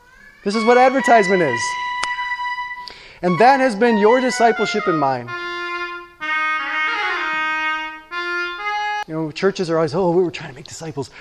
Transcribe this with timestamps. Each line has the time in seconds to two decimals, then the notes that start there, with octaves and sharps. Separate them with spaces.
0.53 C#6
1.00 B5
1.48 B5
3.27 C#6
3.37 B5
3.85 A#5
4.09 B5
4.32 F#5
4.55 F5
4.68 F5
4.80 D#5
5.27 F4
6.21 D#4
6.59 C#4
6.69 D#4
6.88 A#4
6.95 G#4
7.02 F#4
7.10 F4
7.17 D#4
8.12 F4
8.59 G#4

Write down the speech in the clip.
This is what advertisement is. And that has been your discipleship and mine. You know, churches are always, oh, we were trying to make disciples.